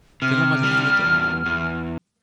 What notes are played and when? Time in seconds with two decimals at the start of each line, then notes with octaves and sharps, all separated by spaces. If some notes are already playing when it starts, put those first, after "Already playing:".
0.22 C3 F6
0.63 G3
1.04 E2
1.46 E2